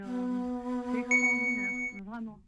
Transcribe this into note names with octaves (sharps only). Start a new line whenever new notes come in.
B3
C#7